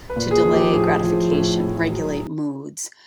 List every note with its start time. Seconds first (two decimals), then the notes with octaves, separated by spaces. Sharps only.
0.10 B4
0.16 A#2
0.31 G#4
0.45 F3
0.53 G4
0.73 A2 G#4
1.03 F3
1.31 A2
1.60 A2
1.89 F#3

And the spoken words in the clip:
to delay gratification, regulate moods,